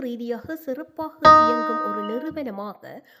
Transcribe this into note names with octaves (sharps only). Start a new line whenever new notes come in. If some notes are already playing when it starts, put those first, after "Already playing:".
D#4